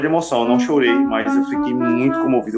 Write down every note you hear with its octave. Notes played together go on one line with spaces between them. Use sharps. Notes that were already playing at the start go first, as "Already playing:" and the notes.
B3
C#4
C#4
D4
E4
E4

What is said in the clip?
de emoção. Eu não chorei, mas eu fiquei muito comovido